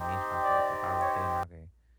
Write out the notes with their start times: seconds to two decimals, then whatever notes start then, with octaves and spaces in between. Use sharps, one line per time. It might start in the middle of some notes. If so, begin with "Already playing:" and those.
Already playing: C4 D#4 G4
0.44 D5
1.01 C#5